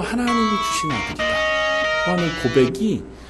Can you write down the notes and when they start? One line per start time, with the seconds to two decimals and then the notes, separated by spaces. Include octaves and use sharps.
0.28 E4 C#6
0.90 D2 A#3
1.20 A#2 D#5
1.35 C#4
1.85 A#4
2.18 E3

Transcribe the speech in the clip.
하나님이 주신 아들이다. 하는 고백이